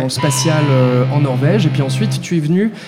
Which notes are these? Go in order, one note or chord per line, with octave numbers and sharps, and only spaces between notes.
C2 B5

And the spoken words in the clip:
dans le spatial en Norvège, et puis ensuite tu es venu